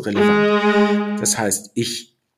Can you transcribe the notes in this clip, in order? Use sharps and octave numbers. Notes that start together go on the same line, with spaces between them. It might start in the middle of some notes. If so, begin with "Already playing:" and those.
G#3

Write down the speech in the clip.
relevant. Das heißt, ich,